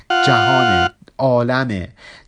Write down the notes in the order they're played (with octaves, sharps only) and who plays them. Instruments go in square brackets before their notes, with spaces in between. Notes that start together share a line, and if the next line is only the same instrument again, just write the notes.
[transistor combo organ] F4 F#5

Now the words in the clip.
جهان عالمه